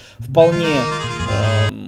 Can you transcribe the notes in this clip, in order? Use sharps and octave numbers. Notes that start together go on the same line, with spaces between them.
A#2
C3
D#3 D#4
F3
G#3 F4
A#3 D#4
D#3
F4
G#4
A#2
F4
F2 G#4
G#2 C4 F4
D#4 G#4